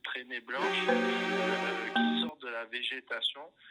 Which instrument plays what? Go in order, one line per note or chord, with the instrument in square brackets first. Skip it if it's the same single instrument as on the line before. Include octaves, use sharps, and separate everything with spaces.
[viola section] F#3 D#4 G4
[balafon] A#3 B4 C5
A#3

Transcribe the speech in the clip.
traînées blanches euh, euh, qui sortent de la végétation